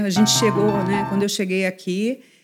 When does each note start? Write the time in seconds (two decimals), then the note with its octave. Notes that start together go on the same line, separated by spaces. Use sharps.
0.16 C3 F#5
0.35 C3
0.41 C6
0.55 E3
0.68 A5
0.74 C3
0.93 C3 A5